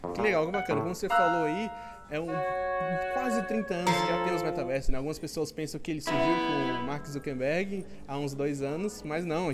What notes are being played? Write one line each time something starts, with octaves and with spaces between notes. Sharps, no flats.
F2
A#2
F#5
A2
F5 A#5 E6 F#6
F#4 C#5
F3 A4 A#5 C6
F#2 B3 E4 G#4 E5 B5